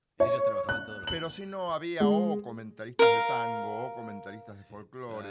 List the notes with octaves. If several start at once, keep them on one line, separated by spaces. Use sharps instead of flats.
C#5
F#6
F#7
G#3
A#4 F5